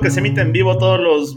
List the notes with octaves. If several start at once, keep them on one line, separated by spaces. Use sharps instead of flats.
A#2 C#3 C#4
A#2
A#2
A#2
A#2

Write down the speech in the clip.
que se emite en vivo todos los